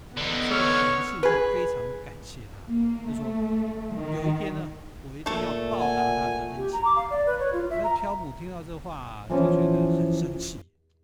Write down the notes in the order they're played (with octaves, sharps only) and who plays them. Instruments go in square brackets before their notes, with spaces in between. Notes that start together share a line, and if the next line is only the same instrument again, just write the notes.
[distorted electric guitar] D3 D#4 [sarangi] B3
[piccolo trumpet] C#5 [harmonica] E6 F6
[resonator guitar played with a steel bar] G#4 B4
[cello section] A#3
A3
D#3
[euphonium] A#2 [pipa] A3 A4
[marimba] F#5 [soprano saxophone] G#5
[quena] G4
A#5
D6
F5
D5
B4
C#5
F4
E5
A#5
[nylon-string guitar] E3 F3 B3 C#4